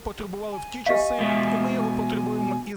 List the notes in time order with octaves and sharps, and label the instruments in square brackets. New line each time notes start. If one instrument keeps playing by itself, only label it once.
[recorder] G#5
[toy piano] G4 D#5 F5
[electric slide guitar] B2 G#3 E5